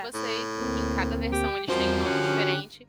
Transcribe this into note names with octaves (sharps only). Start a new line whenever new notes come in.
A2
D2 A#3 C4
G4
E2 F3 G3 C4 F#4 A#4 C5
D3 C#4 G4 F#6